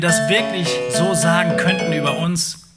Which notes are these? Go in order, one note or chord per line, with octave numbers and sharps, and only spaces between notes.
A3 A5
C#3
B2
A3
A3
B1
G#5
A1 F#5
D#5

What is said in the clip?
das wirklich so sagen könnten über uns,